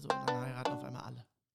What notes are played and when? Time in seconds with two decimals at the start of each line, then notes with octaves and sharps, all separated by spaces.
0.10 C4
0.28 B3 D4
0.65 D4 F#4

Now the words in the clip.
So, und dann heiraten auf einmal alle.